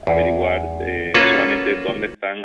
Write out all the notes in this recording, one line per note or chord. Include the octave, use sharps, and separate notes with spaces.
E2
A#3 C#4 F4 F#4 A4 B4